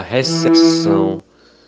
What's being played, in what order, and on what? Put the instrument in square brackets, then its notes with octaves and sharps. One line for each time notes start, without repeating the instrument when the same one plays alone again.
[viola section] E3